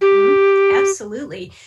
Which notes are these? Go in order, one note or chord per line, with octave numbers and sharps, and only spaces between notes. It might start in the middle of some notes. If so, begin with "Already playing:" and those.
G4